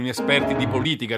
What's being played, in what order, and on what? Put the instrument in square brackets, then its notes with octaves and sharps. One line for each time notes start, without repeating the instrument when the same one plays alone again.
[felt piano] G#3 A#3 C4 A#4
D2 C#4 G#4 D#5 E5
B1 G#2